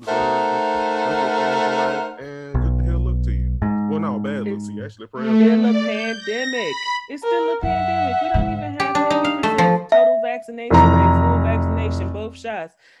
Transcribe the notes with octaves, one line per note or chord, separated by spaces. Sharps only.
A3 D#4 A#4 C5 E5 F#5
B1
G#2
A3
D5
G6
A#6
B5
A#4
F#2 E5 F#5
G#2 D3
G4
D4
D#4
F5
A3
F3
E5
F1 E3 A#5